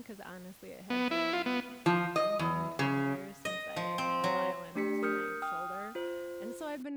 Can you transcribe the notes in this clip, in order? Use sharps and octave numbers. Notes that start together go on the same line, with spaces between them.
B3
E4
F4
B3
F3
D#5
E2
C#3
D#5
F3
C4
F#3
A3 D4 G4 B6 C#7
A#4 D#6 F6 G6 C#7
G5 D#6 F6
F4 C5